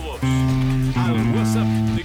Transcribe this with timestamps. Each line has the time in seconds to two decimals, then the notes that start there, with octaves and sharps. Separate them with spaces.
0.23 C3
0.96 B2
1.05 A#2
1.14 A2
1.24 A#2
1.34 A2